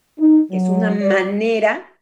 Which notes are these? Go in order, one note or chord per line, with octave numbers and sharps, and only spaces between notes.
D#4
F#3
D5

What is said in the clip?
que es una manera